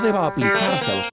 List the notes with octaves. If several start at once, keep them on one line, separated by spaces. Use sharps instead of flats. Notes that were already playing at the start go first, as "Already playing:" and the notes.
Already playing: G3
G3
A3
C4
A#3